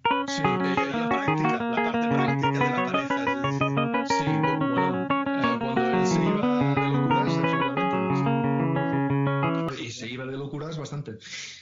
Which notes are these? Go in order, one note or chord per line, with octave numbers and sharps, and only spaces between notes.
A#4
C#4 B4
C#4
F#3 G#4
C#4
C#4 G#4
A#3
C#4 F#4
D#3 G#4
A#3 F#4
A#3
A#3 G#4
A#3
C#3
F#4
C#3 G#4
C#3 A#4
B3 B4
F#3 C#5
C#4 D#5
C#4 B4
C#4 B4
C#3 C#5
C#3 D#5
A#3 D#5
C#4 B4
C#4 A#4
D#3
C#4 B4
C#4
F#3 A#4
C#4
C#4 C#5
C#4
A#3 C#5
A#3
A#3 F#4
F#3
E3
G#3
B3
C#3
C#3 G#4
B3
C#3 A#4
E3
C#4 B4
C#5
C#4 B4
C#4 G#4
F#3
C#3
A#3
C#3
E3
C#4
C#3
C#3
C#4
E3 G#4